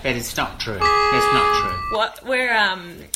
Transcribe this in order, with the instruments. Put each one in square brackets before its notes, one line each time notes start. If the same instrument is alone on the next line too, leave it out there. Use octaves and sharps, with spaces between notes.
[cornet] G#4 [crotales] D6 B6